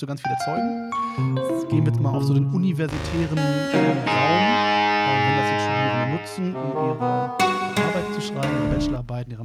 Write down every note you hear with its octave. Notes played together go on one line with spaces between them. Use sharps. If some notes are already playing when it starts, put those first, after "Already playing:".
G5
F5
A#3
C#6
C3
C5
E4
A#2
C#3
G#1 D#2
C#4
D#3 F#3 A#3
D#4 G#4
C3
D#3
B3
F#4
G#3
D2